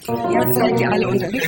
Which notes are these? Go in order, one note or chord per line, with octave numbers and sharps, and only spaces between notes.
A#2 A#3
F#3 F4
D#4
B2
F#3 B3
B2 A#3
F#3
B2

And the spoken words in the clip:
Jetzt seid ihr alle unterrichtet.